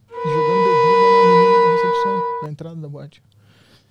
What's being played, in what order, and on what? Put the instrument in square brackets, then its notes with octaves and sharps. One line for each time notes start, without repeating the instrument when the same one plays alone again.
[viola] A#4 B4